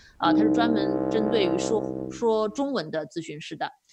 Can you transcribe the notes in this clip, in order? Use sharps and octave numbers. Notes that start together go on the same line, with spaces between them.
C2 D#4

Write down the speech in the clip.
啊，它是专门针对于说说中文的咨询师的，